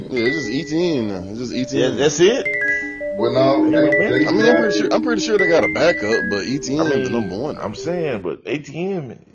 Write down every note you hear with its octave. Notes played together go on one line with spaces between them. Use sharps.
C7
G#4 B6
D4
D4
D5
G#4
D4
D4
D5
G#4
D4
D4
D5
G#4 C7
B6
G#6
D4 B6
D4
D5
G#4
D#4
D#4
D5
G#4 B6
D#4
B6
D#4
G#6
D5
G#4
D#4
D#4
D5
G#4 B6
D#4
C7
D#4
B6
D5
B6
B4 G#6
G4
G4
D5
B4 G6
G4
G4
D5
B4
G4
G4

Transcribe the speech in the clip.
Etienne. yeah, it's just ETN now. It's just Yeah, that's it. Well, no, Ain't they they I mean, I'm pretty sure. I'm pretty sure they got a backup, but I ETN the number one. I'm saying, but ATM,